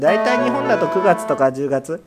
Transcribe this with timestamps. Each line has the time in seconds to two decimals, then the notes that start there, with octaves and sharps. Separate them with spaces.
0.07 A3 D#5
0.29 B4
0.37 B2 C#5
0.64 A4
0.70 E4 B4
1.00 A3 A4
1.28 A4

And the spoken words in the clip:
大体日本だと9月とか10月。